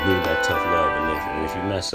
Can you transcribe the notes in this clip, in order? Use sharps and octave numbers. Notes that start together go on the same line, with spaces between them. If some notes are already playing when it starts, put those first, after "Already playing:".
Already playing: A3 C4 E4 B4
G3 B3 D4 G4
D3 G3 B3 E4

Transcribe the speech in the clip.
need that tough love, and if and if you mess